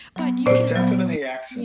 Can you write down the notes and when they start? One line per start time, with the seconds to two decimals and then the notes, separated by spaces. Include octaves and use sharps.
0.16 F#3 B3
0.46 A#2 C5 D5
0.75 F#3 B3